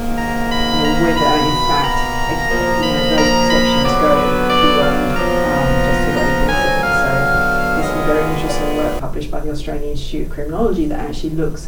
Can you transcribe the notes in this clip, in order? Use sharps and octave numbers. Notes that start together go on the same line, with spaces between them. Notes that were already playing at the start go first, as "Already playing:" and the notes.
Already playing: G#2 D#3 A#3
A#5
B5
A#5
B2 A#3 B5
A#5
A#2 F3 A#3
B5
A#5
B5
D3 F#3 B3 D5
B4
D5
F5
A#2 F3 B3 A#5
A#5
D3 F#3 B3 G#5
F5
A#2 G#3 B3 D#5
D5
D5